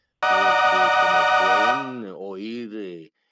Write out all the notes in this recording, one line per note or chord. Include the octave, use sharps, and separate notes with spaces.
D5 D#5 F#5 A#5